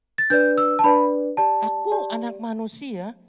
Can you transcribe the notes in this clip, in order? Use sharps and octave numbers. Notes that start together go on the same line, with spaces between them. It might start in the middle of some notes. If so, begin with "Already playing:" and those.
A6
D4 B4 D5 G6
E6
A5
D4 B4 D5 B5
G4 D5 A5
G4 D5